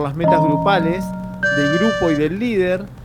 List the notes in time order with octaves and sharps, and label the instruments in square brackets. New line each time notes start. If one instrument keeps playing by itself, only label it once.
[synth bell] E3 C#4 B5 [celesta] D#5 A#5
[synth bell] F#3 F6
[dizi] D5 [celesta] G6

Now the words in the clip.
las metas grupales del grupo y del líder.